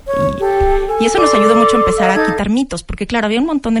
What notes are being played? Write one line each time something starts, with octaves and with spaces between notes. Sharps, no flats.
C#5
G4 A4
A4 G#5
D5 C6 D6
D#5 F5
D#4 A4 A5 G#6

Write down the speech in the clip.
Y eso nos ayudó mucho a empezar a quitar mitos, porque claro, había un montón de